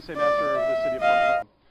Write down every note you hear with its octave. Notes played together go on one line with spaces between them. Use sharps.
D5
E5
D#5 F5